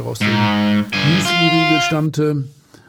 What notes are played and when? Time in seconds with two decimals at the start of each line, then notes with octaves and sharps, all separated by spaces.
0.21 G#2
0.93 G2 G#5
1.25 F4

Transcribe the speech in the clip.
auch aus dem Müsli-Riegel stammte.